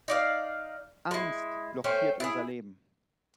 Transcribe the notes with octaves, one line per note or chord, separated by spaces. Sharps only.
D#4 D5 F5
G#3 E4
A3 C#4 C5 G5
E4 G#4